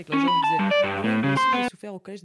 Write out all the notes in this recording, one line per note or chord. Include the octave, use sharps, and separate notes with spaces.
C#4
B5
A5
G2
D5
G2
A2
C#3
C5
B3